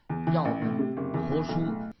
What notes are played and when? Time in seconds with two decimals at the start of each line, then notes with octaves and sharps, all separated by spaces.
0.10 E2
0.27 E3
0.45 A1
0.62 A2
0.79 C3
0.97 F#1
1.14 E2
1.32 E3
1.49 B1
1.66 A2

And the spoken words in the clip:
要我们活出